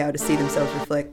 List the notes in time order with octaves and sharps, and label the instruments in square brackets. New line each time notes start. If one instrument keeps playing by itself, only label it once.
[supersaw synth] A3 D4 G4 A#4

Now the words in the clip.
able to see themselves reflect,